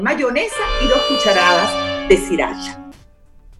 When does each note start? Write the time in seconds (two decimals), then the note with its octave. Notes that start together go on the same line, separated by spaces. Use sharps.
0.52 A#4 C5 D5
1.37 C#4 F#5